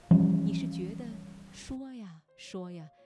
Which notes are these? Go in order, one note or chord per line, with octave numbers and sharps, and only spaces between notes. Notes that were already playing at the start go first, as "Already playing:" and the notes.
E3 F3 G3 C#4